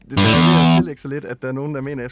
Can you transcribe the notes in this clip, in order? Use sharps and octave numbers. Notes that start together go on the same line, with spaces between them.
G2
A2
E2